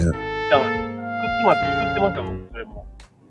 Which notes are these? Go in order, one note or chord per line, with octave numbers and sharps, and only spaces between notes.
G#1 A4
G#2 A#3
F5
A#1 F2 C#3
F#2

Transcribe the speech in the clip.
じゃあ、作っ今作ってますよ、僕、それも。